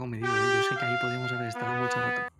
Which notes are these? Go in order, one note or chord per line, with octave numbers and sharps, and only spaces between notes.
G4
F5
B3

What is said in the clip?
comedidos. ¿eh? Yo sé que ahí podíamos haber estado mucho rato.